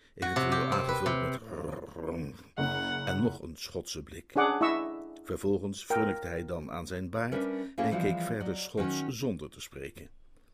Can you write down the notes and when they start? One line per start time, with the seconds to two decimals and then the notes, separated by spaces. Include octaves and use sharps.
0.22 F#4
0.36 C3
0.52 G4
0.72 C4
0.89 B4
1.06 C3
2.58 F#1 F#5
4.36 C#4 D4 G#4 F#5 D6
4.61 E4 D#5 E5 C#6 E6
5.90 A#4 G5
7.32 G3 C#4 D4 A#4 B4 E5
7.78 A#3 C#4 E4 G#4 A4
7.91 E3 F3 G3 G#3 C4 F4
8.40 F#3 D5 D#5
8.77 D#3 F#3 C#4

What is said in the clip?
eventueel aangevuld met en nog een Schotse blik. Vervolgens frunnikte hij dan aan zijn baard en keek verder Schots zonder te spreken.